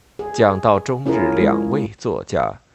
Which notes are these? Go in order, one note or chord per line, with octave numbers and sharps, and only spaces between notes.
G#4
C#4 E4 F4 G#4 A#4
G#3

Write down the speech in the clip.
讲到中日两位作家